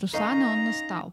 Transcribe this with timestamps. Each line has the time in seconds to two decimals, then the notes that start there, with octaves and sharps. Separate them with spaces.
0.13 C#4 D#4 F5 A#5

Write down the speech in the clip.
Руслана он настал,